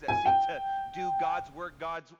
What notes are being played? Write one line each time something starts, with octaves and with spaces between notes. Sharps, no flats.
G#5
G5